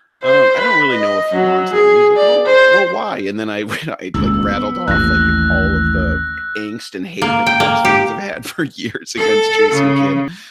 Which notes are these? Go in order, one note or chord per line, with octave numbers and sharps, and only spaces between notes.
C5
B4
D#5
F#3
G#4
D5
C5
D#1 C#2 E6
B3
A1 D#2 F#6 A#6
A#3
G5
A#3
G4
A4
C#3